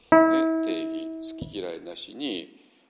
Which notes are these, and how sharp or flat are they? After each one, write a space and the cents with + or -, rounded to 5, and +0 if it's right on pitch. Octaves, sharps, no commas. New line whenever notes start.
E4 -35